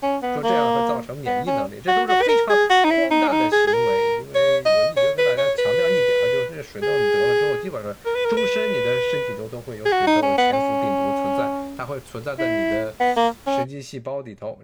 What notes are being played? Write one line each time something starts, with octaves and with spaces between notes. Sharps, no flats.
C#4
B3
A#3
B3
C#4
F#4
F#4
B4
A#4
G#4
F#4
D#4
E4
D#4
C#4
D#4
G#4
G#4
A#4
C#5
D#5
C#5
B4
C#5
B4
G#4
A#4
B4
A#4
B4
G#4
F#4
D#4
C#4
B3
C#4
E4
B3
A#3
C#4